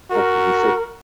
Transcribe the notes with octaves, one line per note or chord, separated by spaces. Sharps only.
F#4 A#4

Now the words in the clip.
Ons die vet